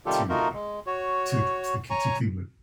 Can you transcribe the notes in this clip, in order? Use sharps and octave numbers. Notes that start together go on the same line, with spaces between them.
C3 D#3 G3 F4 G4 A4
A3 D#4 F4 F#4 A#4
G#3
F#4 C#5
C#5 G#5 A#5 C#6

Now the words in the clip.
to uh, to to, the, to Cleveland.